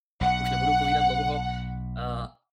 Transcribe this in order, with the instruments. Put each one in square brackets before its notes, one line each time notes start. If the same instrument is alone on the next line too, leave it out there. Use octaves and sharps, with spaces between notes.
[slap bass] B1 [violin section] F#5